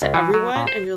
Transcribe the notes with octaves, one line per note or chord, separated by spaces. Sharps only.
C#2
E3
F#3
A#2
C5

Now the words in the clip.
to everyone and you're